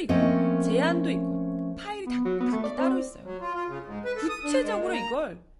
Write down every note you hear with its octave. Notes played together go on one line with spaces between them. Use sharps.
F3 A3 A#3 C4 C#4 D#5
B3
F#3
B3
A3
D5
C4
F#3
F4
F4
C#3
G#2
B4
A4
D#6
D4
G#3
A#3
A#5